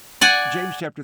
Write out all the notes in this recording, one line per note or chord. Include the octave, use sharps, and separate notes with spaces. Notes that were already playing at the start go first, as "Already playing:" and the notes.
D5 F#5 G#5